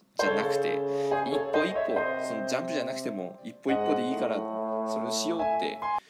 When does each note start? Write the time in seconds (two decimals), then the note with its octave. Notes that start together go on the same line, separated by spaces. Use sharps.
0.19 C5
0.25 C#3 A4 C#5
1.11 G#4 C5
1.32 A4 C#5
1.54 C5 D#5
1.75 C#5 E5
1.96 C3 C5 D#5
3.68 G#2 D#5 F#5
4.10 A2
5.39 E5 G#5
5.82 G#5 C6